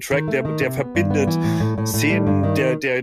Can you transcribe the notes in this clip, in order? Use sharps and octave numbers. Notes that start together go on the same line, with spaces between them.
D#3
A3
D#3
C3
B3
G2
B3
E3
A2
A2
A2
A2
G3
G2
D#3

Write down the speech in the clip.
Track, der, der verbindet Szenen, der, der,